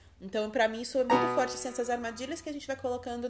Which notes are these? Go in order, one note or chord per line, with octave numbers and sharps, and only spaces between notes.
B2 B3 A#5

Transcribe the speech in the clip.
Então, para mim, isso é muito forte, assim, essas armadilhas que a gente vai colocando